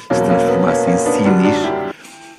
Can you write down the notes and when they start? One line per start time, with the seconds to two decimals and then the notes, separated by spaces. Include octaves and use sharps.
0.10 E2 B2 F#3 A#3 C#4
0.29 A#3 C#4
0.48 B3
0.68 A#3 C#4
0.87 A#3 C#4
1.06 B3 D4
1.25 F#2 D3 G3 D4 F#4
1.44 D4 F#4
1.63 E4 G4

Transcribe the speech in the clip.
se transformasse em sinis,